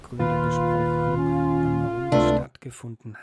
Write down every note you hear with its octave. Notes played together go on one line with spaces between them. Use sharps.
D#2 A#2 F4 B4
C#4
C#2 C3 A3 D4 B4 C6